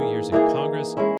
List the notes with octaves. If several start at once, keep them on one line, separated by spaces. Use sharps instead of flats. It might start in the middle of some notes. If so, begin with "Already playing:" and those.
Already playing: E3 A#3 D#4 G#4
E3 A#3 D#4 G#4
G#3 C#4 E4